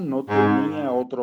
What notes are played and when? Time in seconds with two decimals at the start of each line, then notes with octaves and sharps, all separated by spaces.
0.29 G#2